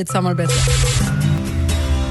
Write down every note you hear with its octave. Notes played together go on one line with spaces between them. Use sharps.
C3
C3
A#2
D3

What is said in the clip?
ett samarbete.